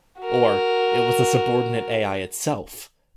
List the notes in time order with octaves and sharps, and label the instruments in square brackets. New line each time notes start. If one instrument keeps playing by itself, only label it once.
[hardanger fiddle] F#4 A#4